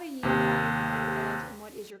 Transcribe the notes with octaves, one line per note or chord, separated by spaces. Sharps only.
D#2 C3